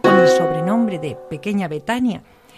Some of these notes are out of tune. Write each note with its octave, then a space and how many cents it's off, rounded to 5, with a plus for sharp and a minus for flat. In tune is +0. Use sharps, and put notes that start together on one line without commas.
C4 -10 F#4 +5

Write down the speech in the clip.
con el sobrenombre de Pequeña Betania,